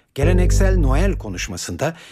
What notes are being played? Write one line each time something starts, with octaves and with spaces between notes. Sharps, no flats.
G1